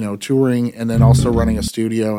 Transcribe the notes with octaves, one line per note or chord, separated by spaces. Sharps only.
D#2 C3
C#4
D1